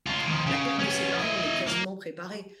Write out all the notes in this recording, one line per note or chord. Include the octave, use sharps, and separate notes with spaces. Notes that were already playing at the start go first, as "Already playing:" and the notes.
G#3 F4
D#3 F3
C#3
B3 C#4
E4 D#5
A#3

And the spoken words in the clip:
La perte de ses parents, on est quasiment préparé.